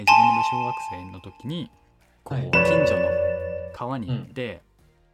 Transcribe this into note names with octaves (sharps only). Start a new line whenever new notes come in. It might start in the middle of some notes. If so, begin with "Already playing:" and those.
G#5 A5 C6
F2 B4 C#5 D5 E7